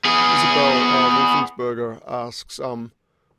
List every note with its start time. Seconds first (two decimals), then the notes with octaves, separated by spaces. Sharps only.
0.05 B3 G#4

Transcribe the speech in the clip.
Isabel uh, Wolfensberger asks, um,